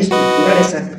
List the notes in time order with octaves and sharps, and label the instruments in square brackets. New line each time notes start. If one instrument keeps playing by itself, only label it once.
[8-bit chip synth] F#4 B4 D#5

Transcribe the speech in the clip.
estructurar esa,